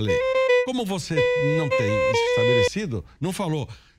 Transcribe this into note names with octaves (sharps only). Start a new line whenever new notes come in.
B4
C5
C5
B4
B4
C5
B4
C5
A#4
B4